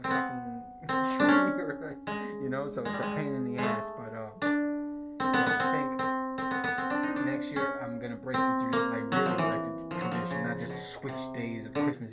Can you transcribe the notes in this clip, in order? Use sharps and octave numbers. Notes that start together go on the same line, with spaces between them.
C4
B3
C4
D4
C#4
G#3
G#3
G3
G#3
G#3 A3
D4
C4
B3
B3
C4
C4
C4
B3
B3
C4
D4
D#4
D4
C#4
C4
A#3
F#3
F3
E3
F3
F#3
F3
C#3
B2
C3
D3